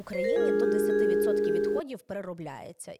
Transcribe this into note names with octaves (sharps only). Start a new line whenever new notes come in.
C5
A#4
G#3 D4 F4 G#4
G4
G#4
G4